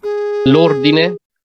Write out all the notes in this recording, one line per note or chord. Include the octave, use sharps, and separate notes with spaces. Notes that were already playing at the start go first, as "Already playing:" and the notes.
G#4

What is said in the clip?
L'ordine